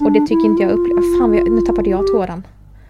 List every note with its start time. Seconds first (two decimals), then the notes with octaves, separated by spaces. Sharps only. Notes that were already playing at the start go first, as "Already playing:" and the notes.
Already playing: D4
0.29 E4
0.57 F4
1.97 G4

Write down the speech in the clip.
Och det tycker inte jag upplever. Fan, nu tappade jag tråden.